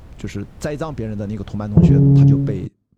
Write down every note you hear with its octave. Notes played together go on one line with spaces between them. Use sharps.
E3
F3
C#3